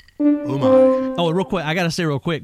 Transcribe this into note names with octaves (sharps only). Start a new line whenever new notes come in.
D4
C4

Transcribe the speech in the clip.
Oh my. Oh, real quick, I got to say real quick.